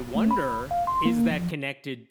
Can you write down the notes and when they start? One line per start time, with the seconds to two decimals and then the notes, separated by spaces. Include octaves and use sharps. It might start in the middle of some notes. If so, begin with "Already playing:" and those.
0.15 A3
0.31 B5
0.71 F5
0.87 C6
1.06 A#3
1.31 F3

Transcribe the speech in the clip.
wonder is that connected